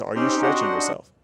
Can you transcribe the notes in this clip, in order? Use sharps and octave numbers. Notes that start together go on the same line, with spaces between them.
C4 C#4 D#4 G4 G5 C6
D4 F#4 D#5 F#5 C6